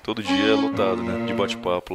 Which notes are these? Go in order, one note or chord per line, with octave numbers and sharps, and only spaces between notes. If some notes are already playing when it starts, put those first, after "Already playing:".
C#4
A#2